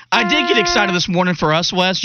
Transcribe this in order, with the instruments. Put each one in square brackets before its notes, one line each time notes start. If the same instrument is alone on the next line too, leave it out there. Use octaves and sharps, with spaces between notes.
[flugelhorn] F4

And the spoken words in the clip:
I did get excited this morning for us, Wes.